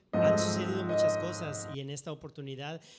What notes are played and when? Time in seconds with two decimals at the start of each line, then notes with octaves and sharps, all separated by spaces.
0.13 G#2 F3 A3 C4 D#5
0.89 D#5